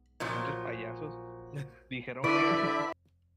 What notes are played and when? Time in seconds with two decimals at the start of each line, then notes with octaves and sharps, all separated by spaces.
0.20 A#2 F3 F#3
2.24 D3 E4 B4 D5 E5